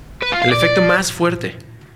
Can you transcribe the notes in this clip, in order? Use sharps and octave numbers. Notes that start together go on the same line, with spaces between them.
B4
F4
F5
D5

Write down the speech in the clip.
el efecto más fuerte